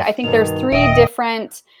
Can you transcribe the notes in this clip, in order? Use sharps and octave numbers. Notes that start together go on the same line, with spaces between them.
G2 B2 D#3 F7
D#1 D#5 E5 G5 D7